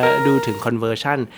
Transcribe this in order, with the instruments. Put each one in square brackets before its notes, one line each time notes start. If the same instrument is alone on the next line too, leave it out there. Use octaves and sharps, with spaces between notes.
[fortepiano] A#4